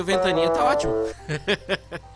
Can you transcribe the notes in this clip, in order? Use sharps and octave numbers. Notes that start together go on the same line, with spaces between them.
F#3
E3
D3
A2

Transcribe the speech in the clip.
o Ventania, tá ótimo.